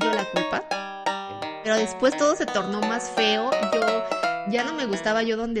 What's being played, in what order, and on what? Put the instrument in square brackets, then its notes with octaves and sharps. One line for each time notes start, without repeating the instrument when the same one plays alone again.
[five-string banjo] D#4 A#4
C#5
C5
D#4 C#5
G3 G#5
G3 A#5
D#3
F#3
D#3
B3
F#3 A5
D4 G5
F#3 D#5
E5
D#5
F5
F#3 E5
E5
E3 F5
A#3
E3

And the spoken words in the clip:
yo la culpa. Feo. Pero después todo se tornó más feo. Yo ya no me gustaba yo donde